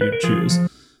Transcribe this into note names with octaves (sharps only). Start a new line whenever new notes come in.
B4
A#4
F3 F4 G#4
F3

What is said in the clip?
you choose.